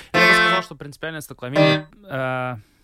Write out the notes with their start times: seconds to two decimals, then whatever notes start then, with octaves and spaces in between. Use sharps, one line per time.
0.14 F3 A3
1.56 D#3 G3